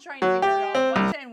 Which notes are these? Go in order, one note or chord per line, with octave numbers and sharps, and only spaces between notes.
F#3
G4
C4
C2